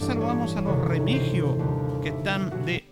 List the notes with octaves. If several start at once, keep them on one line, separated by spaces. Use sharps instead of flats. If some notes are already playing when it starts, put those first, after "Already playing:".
Already playing: A1 G2 E3 G3 C4 D4 D5
C#4 C#5
E1 D2 C3 D#3 C#4 C#5
C5
D#2 D3 G3 A#3
E4 E5
C2 B2 F#3 F#4 F#5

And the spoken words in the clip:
saludamos a los remigios que están de